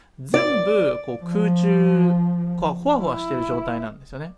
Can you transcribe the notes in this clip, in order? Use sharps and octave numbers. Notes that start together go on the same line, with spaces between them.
D5
F3
E4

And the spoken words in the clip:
全部、こう、空中、こう、ほわほわしてる状態なんですよね。